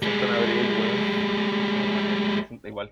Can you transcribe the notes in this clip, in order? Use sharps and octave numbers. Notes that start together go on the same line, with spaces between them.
G3 G#3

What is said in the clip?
siento en abril, weón. Oye, también. Yo siento- igual